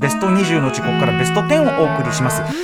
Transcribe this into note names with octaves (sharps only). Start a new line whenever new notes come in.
A3 D#4
E4
A3 F#4
G#4
E3 F#4
D#3 C#4
A3
G#3
G#3
A3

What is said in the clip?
ベスト20のうちここからベスト10をお送りします、